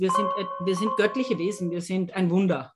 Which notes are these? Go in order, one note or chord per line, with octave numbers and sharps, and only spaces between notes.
C6
C#5 C#6
C#5
C#6
C5 C6
C5
C#5